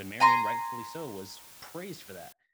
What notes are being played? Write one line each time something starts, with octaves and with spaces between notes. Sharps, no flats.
G#5 A#5 C6